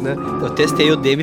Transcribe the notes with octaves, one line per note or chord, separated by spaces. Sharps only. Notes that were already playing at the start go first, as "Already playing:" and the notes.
Already playing: D2 C#3 F3
D#6
D2 D6
D#6
C#6
C#3 F3 D6
C#6